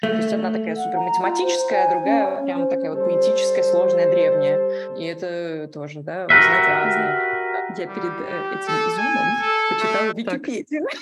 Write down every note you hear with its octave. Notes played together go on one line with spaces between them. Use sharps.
A3
F#5
A#5
F4
C5
G#5
C#4
C5
G3 A4 C5
F#4 G4 A#4 B4 E5
G3
G4
A4
G#5
A4
A3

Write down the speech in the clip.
То есть одна такая супер математическая, а другая прям такая вот поэтическая, сложная, древняя. И это тоже, да, узнать разное. Угу. Я перед э, этим зумом почитала Википедию.